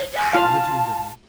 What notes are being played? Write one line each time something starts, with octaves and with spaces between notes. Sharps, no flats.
G#5
F4 F5 A5